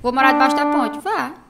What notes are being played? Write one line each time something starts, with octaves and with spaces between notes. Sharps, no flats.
D4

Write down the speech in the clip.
vou morar debaixo da ponte, vá.